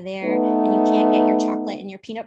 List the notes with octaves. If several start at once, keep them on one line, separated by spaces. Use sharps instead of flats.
A3 B3 D#4 B4